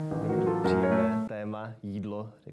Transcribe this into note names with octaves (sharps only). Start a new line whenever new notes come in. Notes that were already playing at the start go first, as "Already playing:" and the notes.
Already playing: D#3
A1
F#4 A#4
F#3
F4 A4
F#2 F#4 A#4
A#4 C#5
A3